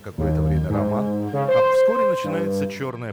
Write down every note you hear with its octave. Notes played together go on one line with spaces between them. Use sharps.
D#2
G#2
C#3
C5
G2